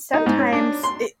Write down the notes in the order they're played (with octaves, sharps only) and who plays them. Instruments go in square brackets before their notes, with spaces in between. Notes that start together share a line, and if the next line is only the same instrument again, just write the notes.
[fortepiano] D#4
G#2
C#4
D4
C6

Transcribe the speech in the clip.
sometimes, it,